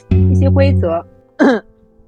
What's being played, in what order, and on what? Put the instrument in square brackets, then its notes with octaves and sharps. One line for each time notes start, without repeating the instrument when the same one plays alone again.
[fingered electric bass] F#2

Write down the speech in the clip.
一些规则，